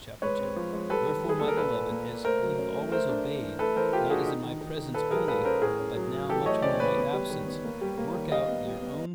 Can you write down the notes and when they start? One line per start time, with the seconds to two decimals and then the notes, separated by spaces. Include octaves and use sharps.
0.22 G#3 B4 C#5
0.39 C4
0.56 F3
0.73 G#3
0.89 G3 A4 B4
1.07 D#3
1.24 G3
1.29 G#4
1.39 A#3 A4
1.48 A#4
1.57 A#2 A4 B4
1.74 A#2
1.90 A#3
2.08 A#2
2.24 A3 A#4 C5
2.42 F#3
2.59 C#4
2.75 A3
2.92 A3 A#4 C5
3.09 D4
3.25 A3
3.43 E3
3.59 A3 A4 B4
3.76 E3 A#4 C5
3.93 E3 F4 G4
4.10 D4 F#4 G#4
4.26 D#4
4.44 D#3
4.61 D#3
4.77 D#3
4.94 A#2 A4 B4
5.11 G3 G#4 A#4
5.28 A#2 A4 B4
5.45 C#4 A#4 C5
5.62 A2 G#4 A#4
5.79 C#4
5.95 F#3
6.12 F#3
6.29 E3 G4 A4
6.46 A3 C#5 D#5
6.62 C#3 C5 D5
6.79 E3 B4 C#5
6.96 B3
7.13 G3
7.30 D#3
7.47 B3
7.64 A#3
7.81 G3
7.98 A#3
8.15 D#3
8.31 G3 D#5 F5
8.48 B3
8.65 G3
8.82 B3